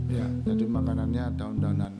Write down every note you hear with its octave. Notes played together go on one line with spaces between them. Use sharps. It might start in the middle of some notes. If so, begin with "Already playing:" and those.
Already playing: E2 B2
B3
A3
E2 C3 C4
G2 D3